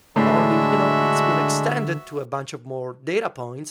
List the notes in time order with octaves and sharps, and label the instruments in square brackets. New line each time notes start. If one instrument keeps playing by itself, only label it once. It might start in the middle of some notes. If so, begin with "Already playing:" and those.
[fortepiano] A2 [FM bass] D3 [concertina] G#3 D4 [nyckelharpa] F#4 E5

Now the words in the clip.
only you know it's been extended to a bunch of more data points.